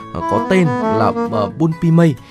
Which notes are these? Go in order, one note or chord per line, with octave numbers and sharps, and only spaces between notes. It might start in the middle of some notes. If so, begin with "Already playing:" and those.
E4
A#3
B3
B3
A3
A#3
A#3
A#3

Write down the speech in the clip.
uh, có tên là uh, Bun Pi Mây